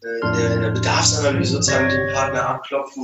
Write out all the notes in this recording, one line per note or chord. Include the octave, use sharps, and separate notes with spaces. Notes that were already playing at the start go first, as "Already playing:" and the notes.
F2 A2 D4 C6 F6
A1 G2 F3
G1 C3 C#5 D5 G#6 A#6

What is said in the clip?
äh, in der, in der Bedarfsanalyse sozusagen mit dem Partner abklopfen,